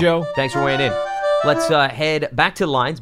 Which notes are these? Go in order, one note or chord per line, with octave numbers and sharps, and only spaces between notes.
D5
A#5
F4
F#5
D5
G5
D5
E5
E4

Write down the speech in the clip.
Joe. Thanks for weighing in. Let's uh, head back to the lines.